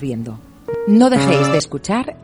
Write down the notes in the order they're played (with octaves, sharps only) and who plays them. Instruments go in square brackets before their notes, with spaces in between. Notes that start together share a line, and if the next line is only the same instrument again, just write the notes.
[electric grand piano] A#4
[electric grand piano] C#3 [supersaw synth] D5 E6